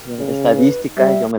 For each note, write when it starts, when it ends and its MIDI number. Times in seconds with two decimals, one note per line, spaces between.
0.19 0.71 49
0.56 0.81 71
0.97 1.20 55
0.97 1.23 76